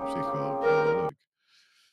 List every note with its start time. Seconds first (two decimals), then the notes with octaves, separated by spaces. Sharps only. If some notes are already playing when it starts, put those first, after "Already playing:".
Already playing: G#3 A#3 C#4 D#4 G4
0.23 C#3 F3 C4
0.63 D#3 G3 C4 G4 A#4